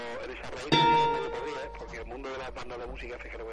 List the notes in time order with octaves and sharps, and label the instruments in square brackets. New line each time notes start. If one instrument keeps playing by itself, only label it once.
[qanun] A#4 A5 A#5